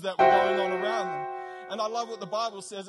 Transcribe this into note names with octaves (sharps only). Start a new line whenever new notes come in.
F#4 C5 E5 G5